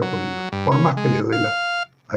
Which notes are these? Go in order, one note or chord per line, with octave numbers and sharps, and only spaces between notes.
F#3
G2
C#4
G#3
F5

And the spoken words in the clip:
oponiendo, por más que le duela a